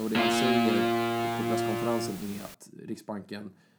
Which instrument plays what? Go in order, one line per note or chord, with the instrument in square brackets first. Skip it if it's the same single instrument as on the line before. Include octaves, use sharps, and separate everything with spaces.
[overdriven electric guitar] A#2 F4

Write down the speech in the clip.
Och det han säger på presskonferensen är att Riksbanken